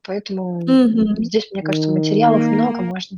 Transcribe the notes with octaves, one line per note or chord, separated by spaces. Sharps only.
D#3
A#3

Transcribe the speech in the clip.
Поэтому, Мгм. здесь, мне кажется, материалов много, можно